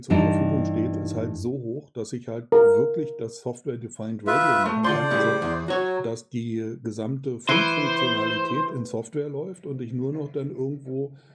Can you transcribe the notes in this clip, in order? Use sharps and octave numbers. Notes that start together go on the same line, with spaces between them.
G2 E3 D4 D#4
A#4
F4 B4 E5
A3
D3 F4 C5 D5 C6
A2 C#3 G3
E2
F#3 F#4 C#5
E3 C5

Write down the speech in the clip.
zur Verfügung steht, ist halt so hoch, dass ich halt wirklich das Software-Defined Radio machen kann. Also dass die gesamte Funkfunktionalität in Software läuft und ich nur noch dann irgendwo